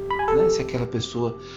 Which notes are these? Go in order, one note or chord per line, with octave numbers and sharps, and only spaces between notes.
B5
G#5
A4